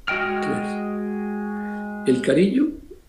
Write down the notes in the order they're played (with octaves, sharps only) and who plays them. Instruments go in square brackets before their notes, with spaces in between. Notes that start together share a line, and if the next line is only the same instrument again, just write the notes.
[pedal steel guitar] G#3 F#4 D#5 G5 F6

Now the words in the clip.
Tres. El cariño,